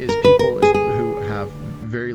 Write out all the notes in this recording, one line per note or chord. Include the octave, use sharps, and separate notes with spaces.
A#4
B4
A#4
G#4
G#4